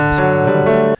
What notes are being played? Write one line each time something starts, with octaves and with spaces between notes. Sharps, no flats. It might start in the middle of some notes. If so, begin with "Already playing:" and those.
Already playing: D3
F#3
G3
A3